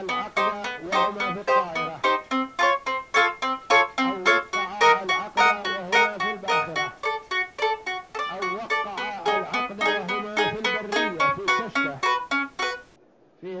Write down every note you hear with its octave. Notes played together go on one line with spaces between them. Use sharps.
B3
D#4 G4 C5
B3
D#4 G4 C5
B3
D#4 G4 C5
B3
D#4 G4 C5
C4
F4 A4 C#5
C4
F4 A4 C#5
C4
F4 A4 C#5
C4
F4 A4 C#5
F#4
A#4 D#5 F#5
F#4
A#4 D#5 F#5
F#4
A#4 D#5 F#5
F#4
A#4 D#5 F#5
F#4
A4 D5
F#4
A4 D5
F#4
A4
D5
F#4
A4 D5
B3
D#4 G#4
B3
D#4 G#4
B3
D#4 G#4
B3
D#4 G#4
C#4
F#4 B4
C#4
F#4 B4
C#4
F#4 B4